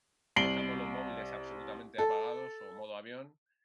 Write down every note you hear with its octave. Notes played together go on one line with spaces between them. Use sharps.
C2 C7 D7 F#7 G7
A4